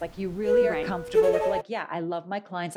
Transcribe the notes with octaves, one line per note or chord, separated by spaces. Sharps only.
B4
A4
C#5
D#5
A5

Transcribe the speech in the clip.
Like you really are right. comfortable with, like, yeah, I love my clients.